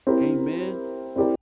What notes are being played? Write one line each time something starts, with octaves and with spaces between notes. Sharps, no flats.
C4 E4 G4 A#4
C4 E4 G4 A#4 D5